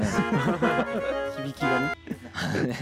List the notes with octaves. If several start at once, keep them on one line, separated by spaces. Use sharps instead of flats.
A#3 F4 G#4
A#4
B4
A#3 F4 G#4 B4
C#5
C#5
C#4 G#4 D#5
D#5
B3 F4 G#4 F5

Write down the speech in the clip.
ね響きがね